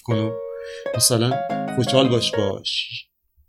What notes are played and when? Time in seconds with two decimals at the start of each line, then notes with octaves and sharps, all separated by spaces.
0.11 A#4 C#5
0.86 C#5
0.94 C5 D#5
1.31 C#5 F5
1.49 G#2 D#3 G#3 C4 C#5 F5
1.68 D#5 F#5
1.87 C#5 F5
2.05 C5 D#5
2.33 A#4 C#5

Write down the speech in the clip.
کن مثلا خوشحال باش باش.